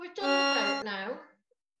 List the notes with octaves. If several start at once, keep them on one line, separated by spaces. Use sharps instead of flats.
C#4 F6